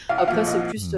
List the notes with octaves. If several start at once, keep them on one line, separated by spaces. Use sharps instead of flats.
C2 F5
F#5
A#2 F3 F5
C2 D#5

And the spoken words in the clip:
Après, c'est plus hmm.